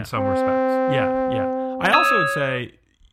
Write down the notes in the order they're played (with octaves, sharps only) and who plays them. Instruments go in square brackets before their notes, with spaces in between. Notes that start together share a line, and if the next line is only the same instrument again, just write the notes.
[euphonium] C4
[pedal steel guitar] C#5 D#6 E6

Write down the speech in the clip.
in some respects. Yeah, yeah. I also would say,